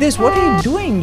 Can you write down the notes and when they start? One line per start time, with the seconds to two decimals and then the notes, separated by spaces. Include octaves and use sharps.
0.19 G4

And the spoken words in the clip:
this. What are you doing?